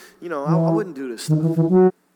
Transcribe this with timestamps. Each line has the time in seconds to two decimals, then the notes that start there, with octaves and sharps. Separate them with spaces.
0.46 E3
1.28 D#3
1.42 E3
1.56 E3
1.69 F#3